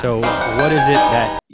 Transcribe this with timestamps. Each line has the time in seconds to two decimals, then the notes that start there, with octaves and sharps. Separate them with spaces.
0.23 E3 G3 C4 D#4 F5
0.41 F#5
0.59 G5
0.77 G#5
0.95 G3 B3 D#4 G#5
1.13 A#5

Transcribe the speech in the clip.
so, what is it that